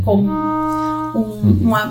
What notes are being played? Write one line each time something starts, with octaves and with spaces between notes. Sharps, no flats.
D#4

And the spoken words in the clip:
como um, uhum.